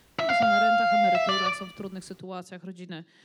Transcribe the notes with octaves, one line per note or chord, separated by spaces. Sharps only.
E5
F5
F5
E5
D5